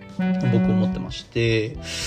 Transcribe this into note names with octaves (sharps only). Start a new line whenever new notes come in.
F#3
F#3